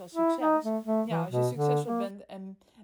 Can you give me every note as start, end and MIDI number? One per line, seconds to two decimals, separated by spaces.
0.15 0.32 64
0.40 0.57 63
0.64 0.78 57
0.85 1.02 57
1.10 1.23 52
1.31 1.48 47
1.53 1.79 50
1.86 2.03 58